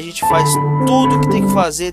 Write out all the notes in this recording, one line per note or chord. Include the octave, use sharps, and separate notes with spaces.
A5
D3 B5
D3
C4
D3 B5
G3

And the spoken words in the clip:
gente faz tudo que tem que fazer,